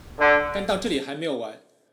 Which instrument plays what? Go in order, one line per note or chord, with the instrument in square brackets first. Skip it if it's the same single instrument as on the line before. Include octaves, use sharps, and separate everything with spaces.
[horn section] D3